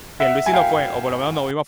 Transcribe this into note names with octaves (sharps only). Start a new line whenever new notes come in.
E5 F#5
G#5
F5 G5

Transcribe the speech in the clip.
Pierluisi no fue, o por lo menos no vimos